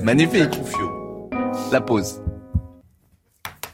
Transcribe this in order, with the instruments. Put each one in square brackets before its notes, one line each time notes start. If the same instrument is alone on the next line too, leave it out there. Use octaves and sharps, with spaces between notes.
[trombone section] A1 G#3 [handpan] F#3 B3 F#4
[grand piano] C#6
[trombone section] G#2 [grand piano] B3 D7 [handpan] C4 D#5